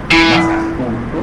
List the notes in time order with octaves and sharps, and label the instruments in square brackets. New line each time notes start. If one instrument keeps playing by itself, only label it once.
[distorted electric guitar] E3 [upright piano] E4